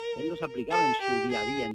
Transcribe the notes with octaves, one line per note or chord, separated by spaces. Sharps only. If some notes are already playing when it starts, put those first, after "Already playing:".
Already playing: A#4
A4
G4
G#4